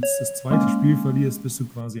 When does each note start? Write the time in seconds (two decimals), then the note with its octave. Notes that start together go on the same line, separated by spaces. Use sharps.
0.03 C#5
0.51 G#3 A#3 C#4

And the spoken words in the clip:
das zweite Spiel verlierst, bist du quasi